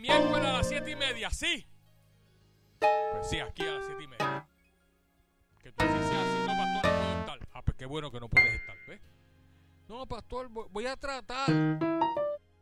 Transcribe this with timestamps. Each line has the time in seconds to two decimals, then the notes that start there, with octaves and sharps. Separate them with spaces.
0.08 A#1 D#4 C5 D5 G6 A6
2.82 A4 D#5 G#5
3.60 G4
4.20 A2 C#3 G3 G#3
5.80 G#1 F#2 B3 D#4 E4 A#4
6.11 C3 F#3
6.48 G5
6.84 F2 G#2 A3 D5 D#5
8.37 C7
11.48 D#3
11.81 E4
12.01 A#5
12.17 D5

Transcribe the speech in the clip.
miércoles a las siete y media, sí. Pues sí, aquí a las siete y media que tú sí seas así. No, pastor, no puedo estar. Ah, pues qué bueno que no puedes estar, ¿ves? No, pastor, voy a tratar.